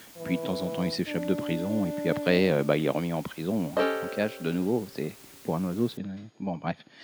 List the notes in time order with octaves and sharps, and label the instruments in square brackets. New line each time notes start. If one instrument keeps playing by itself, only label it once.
[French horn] E3
D4
[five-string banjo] C#4 G4 A4 C5 D#5